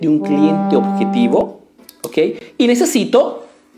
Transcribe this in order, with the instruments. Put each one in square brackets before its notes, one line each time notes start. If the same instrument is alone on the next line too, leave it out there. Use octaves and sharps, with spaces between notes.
[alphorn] G3